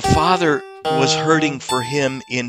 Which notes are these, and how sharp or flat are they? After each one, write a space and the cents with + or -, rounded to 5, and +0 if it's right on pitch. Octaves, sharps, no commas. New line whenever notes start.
G4 -20
D#3 +15
A5 +0